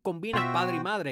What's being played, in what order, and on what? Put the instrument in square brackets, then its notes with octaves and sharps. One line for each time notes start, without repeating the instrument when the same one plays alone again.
[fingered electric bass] B2 [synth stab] F4 E5 [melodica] F#4 C5 G5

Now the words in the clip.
combinas padre y madre